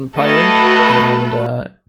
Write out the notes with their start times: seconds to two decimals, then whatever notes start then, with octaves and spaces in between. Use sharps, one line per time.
0.17 D#2 D#3 A3 F#4 A4 B4 D#5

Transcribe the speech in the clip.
the priory and uh,